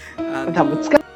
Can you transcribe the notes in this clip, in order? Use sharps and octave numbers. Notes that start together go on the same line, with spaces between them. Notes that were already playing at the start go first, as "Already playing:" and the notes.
E4
D#4